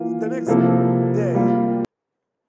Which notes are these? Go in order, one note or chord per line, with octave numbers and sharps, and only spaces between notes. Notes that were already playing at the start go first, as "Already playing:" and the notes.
Already playing: E3 A#3 F4
C3 F3 A#3 E4 A4
G3 A#3 F4